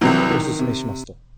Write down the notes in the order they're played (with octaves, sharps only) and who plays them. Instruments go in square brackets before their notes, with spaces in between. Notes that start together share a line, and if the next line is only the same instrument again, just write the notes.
[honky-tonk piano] C2 C3 F#3 [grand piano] E3
[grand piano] E3
D#3
C3